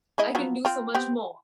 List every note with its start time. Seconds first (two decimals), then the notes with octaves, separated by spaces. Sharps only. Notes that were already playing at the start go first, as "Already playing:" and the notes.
0.18 G#3 E4 D#5
0.35 F3 F#3 B3
0.65 C4 F4
0.95 B3 C4 G4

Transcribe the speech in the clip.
I can do so much more.